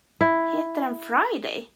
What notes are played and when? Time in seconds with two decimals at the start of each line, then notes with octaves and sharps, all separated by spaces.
0.21 E4